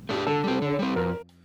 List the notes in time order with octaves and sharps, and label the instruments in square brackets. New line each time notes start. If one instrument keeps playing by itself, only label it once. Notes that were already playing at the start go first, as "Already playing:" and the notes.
[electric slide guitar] A3 D4 G4
[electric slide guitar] D3 [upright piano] A4
[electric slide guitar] G3 C4
D3
G3 C4
[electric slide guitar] F2 [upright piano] A#4